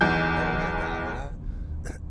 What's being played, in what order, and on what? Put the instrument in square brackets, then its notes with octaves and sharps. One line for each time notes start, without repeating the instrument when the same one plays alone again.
[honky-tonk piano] B1 E2 G6